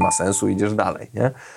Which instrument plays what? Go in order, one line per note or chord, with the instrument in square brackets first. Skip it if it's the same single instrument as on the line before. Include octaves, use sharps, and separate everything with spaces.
[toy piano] A5